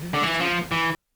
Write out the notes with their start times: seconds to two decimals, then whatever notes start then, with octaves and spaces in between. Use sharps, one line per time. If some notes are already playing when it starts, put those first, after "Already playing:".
0.14 D3
0.23 E3
0.40 F3
0.72 E3